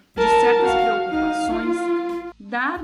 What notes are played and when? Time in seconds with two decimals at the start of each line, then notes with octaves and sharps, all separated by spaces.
0.17 A#4 A5
0.62 F#4 F5
1.09 D#4 F5
1.49 F4